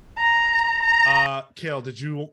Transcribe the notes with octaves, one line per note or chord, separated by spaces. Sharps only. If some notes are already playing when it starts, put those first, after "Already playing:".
A#5
A#5